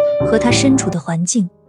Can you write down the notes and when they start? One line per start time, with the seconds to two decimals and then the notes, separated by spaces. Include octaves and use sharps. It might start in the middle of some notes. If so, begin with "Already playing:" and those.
Already playing: D5
0.20 D2 D3 G3
0.48 A1 A2 G3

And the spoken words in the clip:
和他身处的环境。